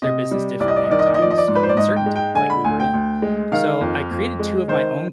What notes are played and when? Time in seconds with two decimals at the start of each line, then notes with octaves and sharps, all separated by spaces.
0.02 C3 D#5
0.31 G3
0.60 C2 D5
0.68 D#5
0.76 D5
0.83 D#5
0.90 D#3 D5
0.99 D#5
1.06 D5
1.14 D#5
1.19 F3 D5
1.31 D#5
1.38 D5
1.48 G#2
1.55 B4
1.63 C5
1.69 D5
1.77 G#2 D#5
1.96 G5
2.06 G#3
2.16 G5
2.35 D3 G#5
2.50 B5
2.64 D2 G#5
2.80 G5
2.94 D2
3.22 G#3
3.52 D#3 F5
3.81 F2
4.11 F2
4.39 G#3
4.68 D#3 C5